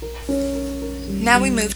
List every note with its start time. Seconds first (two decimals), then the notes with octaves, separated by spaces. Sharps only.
0.02 A#4
0.29 C#4
0.55 A#4
0.82 A#4
1.08 G3
1.34 G3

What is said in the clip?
Now we move